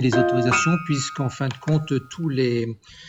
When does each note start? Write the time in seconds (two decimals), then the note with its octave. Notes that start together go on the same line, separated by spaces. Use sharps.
0.12 F4 D#5 G6
0.51 D#6 F6 C#7 D#7 E7